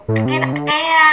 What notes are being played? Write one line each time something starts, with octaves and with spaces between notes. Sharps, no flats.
A2
C3
D3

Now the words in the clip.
cái cái